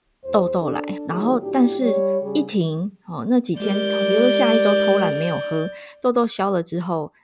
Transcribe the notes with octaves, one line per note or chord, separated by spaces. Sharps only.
E2 C5
D4 A4
D#3 F#3 A3 D#4 F4 G#4
A2 D4 F#4 G4
G3 C#5
C#3 G3 G#4
G#3 G4 A#4 D5 G6